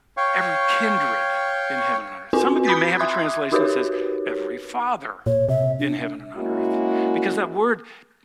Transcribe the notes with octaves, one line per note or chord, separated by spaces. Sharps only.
C#5 F5 G5 C#6
C4 F4 F#4 B4 G#5 C6
B5 D6 D#6 G6 A6 B6
E5 C6 D6 D#6 F#6 G#6
D#4 F#4 G4 A#4 B4 C#5
A#2 C#5
C3 E5
D4
G#3 A#3 C#4 E4 F#4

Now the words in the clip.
every kindred in heaven and on earth. Some of you may have a translation that says, every father in heaven and on earth. Because that word